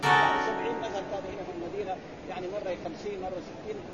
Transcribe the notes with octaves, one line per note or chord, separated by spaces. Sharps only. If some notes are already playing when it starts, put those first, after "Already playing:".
C#4 D#4 F#4 A4 A#4 D5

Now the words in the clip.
يعني 70 نفر كانوا هنا في المدينة يعني مرة 50 مرة 60